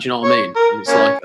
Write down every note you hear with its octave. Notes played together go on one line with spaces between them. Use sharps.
C#5
A#4
A#3 C#4